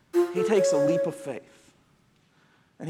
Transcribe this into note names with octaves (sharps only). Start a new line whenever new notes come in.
F4
A4
C#5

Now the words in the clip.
he takes a leap of faith. And